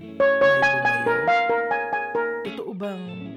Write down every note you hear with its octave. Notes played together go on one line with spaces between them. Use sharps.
C#5
C#5
G#5
G#5
A#4
F5
A#4
G#5
G#5
A#4